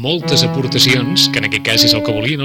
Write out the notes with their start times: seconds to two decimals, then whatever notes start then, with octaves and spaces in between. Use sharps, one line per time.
0.21 E3
0.62 C#3
1.73 D4